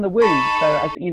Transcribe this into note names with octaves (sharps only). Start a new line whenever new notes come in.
D#4 A4 A5 B5 C#6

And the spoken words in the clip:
the womb. So as you